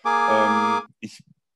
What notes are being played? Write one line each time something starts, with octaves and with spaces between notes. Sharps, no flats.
A#3 G#4 G#5 D6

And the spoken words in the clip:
Ähm, ich